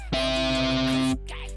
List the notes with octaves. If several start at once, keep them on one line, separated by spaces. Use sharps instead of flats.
C4 E5